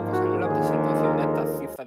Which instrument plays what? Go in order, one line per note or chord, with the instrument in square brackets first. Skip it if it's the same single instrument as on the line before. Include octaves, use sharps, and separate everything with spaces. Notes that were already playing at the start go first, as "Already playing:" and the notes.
Already playing: [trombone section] G#2 F3 A#3
F#4
D#2 D3 F3 G#3 G#4
A#4
A#4